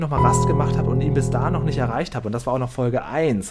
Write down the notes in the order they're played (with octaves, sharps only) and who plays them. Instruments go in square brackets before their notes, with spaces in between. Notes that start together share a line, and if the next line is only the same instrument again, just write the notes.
[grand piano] E1 B5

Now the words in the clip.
nochmal Rast gemacht habe und ihn bis da noch nicht erreicht habe. Und das war auch noch Folge 1.